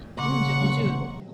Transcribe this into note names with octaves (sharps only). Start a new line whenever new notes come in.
A#2 C#3 F#5 C#6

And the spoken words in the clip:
4050